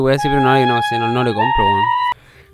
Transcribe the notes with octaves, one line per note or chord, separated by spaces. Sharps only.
G#5
A5
A#5
B5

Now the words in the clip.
weón, así, pero no, no sé, no, no le compro, weón.